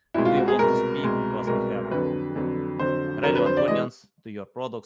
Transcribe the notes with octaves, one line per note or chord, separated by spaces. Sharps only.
C2 B2 G#3 E4
F4
F#4
G#4
C2 B2 G#3 A#4
C2 B2 G#3
C2 B2 G#3 A#4
F2 D3 F#3 B4
F2 D3 F#3
F2 D3 F#3 C5
F2 D3 F#3 A#4
B4
C5
D5
E3 G#3 D#5